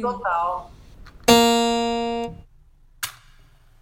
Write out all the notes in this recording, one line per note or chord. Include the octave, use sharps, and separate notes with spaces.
A#3